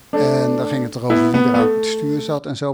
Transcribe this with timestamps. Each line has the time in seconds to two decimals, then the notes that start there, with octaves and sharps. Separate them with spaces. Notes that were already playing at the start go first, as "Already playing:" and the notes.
0.13 A3 D4
1.10 B3 E4
1.34 B3
1.54 B3
1.58 A3